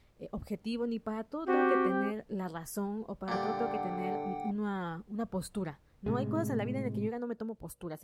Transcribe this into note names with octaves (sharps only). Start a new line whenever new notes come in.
C4 F#4 G4
A#2 D3 G3 F#5 G5
A2 C3 G#3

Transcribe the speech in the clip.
eh, objetivo, ni para todo tengo que tener la razón o para todo tengo que tener una, una postura. No hay cosas en la vida en las que yo ya no me tomo posturas.